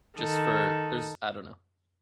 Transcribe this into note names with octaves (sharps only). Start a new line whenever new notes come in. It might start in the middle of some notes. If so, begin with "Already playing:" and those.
D#3 A4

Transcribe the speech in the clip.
Just for there's I don't know,